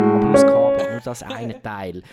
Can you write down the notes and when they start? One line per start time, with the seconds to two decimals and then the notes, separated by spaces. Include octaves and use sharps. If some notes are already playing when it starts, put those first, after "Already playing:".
Already playing: A2 G#3 F#4
0.34 C#4